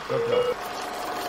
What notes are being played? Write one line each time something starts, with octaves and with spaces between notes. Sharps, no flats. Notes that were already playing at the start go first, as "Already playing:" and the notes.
A#4
B4